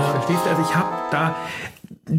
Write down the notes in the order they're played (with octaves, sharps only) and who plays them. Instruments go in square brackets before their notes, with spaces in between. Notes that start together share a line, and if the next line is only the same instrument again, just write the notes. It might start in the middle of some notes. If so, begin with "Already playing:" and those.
Already playing: [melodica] G3 A#3 C#4 F4
C4 D#4 G#4
B3 E4 A4